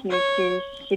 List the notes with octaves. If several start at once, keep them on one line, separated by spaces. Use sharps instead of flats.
C#5